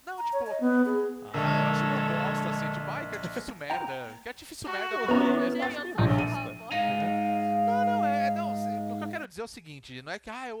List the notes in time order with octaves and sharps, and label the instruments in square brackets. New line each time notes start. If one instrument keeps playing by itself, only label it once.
[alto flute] A#5
C#5
D#5
B3
G#4
[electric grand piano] A#1 D#5 [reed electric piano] D3 A#4 E6 [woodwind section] G#3 [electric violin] A4 C#5
[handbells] G5 A#5
[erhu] F#4
[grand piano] B3 C#4 E4 [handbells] B4 A#5
[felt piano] A6
A#1
D#7
[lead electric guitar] G#2 D#4 [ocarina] F5